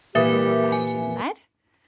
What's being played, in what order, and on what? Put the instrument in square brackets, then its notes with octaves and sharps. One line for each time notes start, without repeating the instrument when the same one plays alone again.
[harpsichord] A#2 E3 [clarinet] G4 [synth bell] A#4 E5
[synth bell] G#5